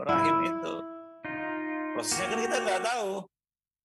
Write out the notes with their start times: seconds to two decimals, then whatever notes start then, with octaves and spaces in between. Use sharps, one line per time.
0.09 E4
1.25 D#4 F4
2.12 A#3 F#4 G4